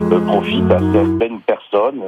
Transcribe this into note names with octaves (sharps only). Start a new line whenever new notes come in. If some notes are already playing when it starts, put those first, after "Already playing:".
Already playing: F2 G#3
G#3
F#2 A3
D#4
E4